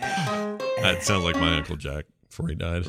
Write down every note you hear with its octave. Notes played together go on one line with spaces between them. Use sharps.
G5
G#3
C5
C#5
C#4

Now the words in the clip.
sounds like my Uncle Jack before he died.